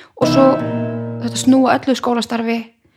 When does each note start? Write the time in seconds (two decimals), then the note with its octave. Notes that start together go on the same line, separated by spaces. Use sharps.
0.22 C3 E3 B3 D#4 E4 E5
0.59 A#2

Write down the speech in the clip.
og svo þetta snúa öllu skólastarfi